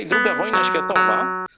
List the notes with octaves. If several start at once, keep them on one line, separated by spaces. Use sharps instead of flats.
B3
F#3
F#3